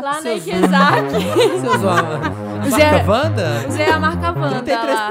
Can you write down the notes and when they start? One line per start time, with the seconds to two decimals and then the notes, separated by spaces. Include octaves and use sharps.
0.52 F#3
0.89 C3
0.97 C#3
1.13 F2
1.21 F#2
1.28 G#2
1.35 A#2
1.43 C3
1.73 A#2
1.81 G#2
1.91 A#2
2.02 A#2
2.23 F#2
2.33 G#2
2.78 F#2
3.23 G#2
3.45 A#2
3.68 G#2
3.90 F#2
4.13 F2
4.35 C#3
4.52 C#3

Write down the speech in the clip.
Lá na Seus- Ikezak. Você usou a, a Usei- marca Wanda? Usei a marca Wanda lá.